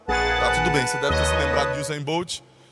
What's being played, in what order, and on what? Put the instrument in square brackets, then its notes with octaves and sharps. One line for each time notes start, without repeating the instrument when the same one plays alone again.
[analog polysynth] A#1 G#4 A6 [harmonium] B4 A5 [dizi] F#5
[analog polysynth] D#2 D#5 [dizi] C#5